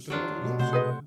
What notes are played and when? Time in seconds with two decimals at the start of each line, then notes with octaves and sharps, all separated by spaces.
0.10 F#3 D4 F4 G4
0.40 B2
0.59 C3 A3 C5 F#5
0.73 G#4 B4 D#5